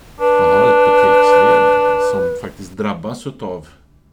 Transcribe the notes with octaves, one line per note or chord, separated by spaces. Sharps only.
D4 B4